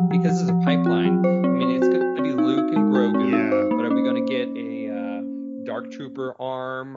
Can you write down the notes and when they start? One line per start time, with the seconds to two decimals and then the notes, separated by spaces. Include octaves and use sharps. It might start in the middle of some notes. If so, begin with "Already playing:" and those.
Already playing: F3 F#3
0.11 F3
0.29 F3
0.49 F3
0.67 C4
0.86 F4
1.05 F#3
1.24 C5
1.44 C4
1.62 C4
1.82 F#4
2.01 F#4
2.19 C4
2.38 D#4
2.58 D#4
2.76 G#3
2.95 F#4
3.14 C4
3.33 D#4
3.52 C5
3.71 A#3
3.90 C#4